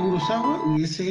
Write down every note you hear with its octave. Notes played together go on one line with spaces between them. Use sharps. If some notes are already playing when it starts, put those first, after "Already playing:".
Already playing: A2 E3 A5
B5
B5